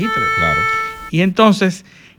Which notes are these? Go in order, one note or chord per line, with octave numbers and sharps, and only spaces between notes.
A4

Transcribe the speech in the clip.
Hitler. Claro. Y entonces,